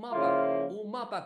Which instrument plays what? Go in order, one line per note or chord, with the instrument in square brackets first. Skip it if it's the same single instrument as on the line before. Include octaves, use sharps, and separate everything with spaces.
[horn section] C#3 F3 A#3 E4 F4